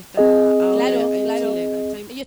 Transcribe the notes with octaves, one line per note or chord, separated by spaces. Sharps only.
C4 G#4 D#5